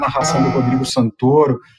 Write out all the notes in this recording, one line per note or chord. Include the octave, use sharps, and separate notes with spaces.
D#3
E3
F#3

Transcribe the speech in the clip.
narração do Rodrigo Santoro,